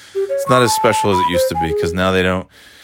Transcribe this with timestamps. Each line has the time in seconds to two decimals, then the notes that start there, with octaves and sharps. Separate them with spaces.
0.15 G4
0.29 C#5
0.46 C#6
0.66 A5
0.91 A5
1.11 B5
1.34 C5
1.55 G#5
1.68 G#4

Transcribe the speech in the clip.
it's not as special as it used to be because now they don't